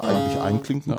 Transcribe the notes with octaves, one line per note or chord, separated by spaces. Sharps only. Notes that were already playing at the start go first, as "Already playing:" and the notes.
A2
G2
C#3